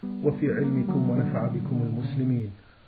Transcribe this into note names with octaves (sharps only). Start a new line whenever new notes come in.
G3 B3
F#3 A#3
A#3
G3
D3 F#3
B2 D3
A#2 C#3
B2 D3
A#2 C#3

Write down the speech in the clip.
وفي علمكم ونفع بكم المسلمين.